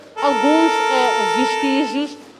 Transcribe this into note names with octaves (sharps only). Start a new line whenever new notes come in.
A4 A#4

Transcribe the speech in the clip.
alguns eh, vestígios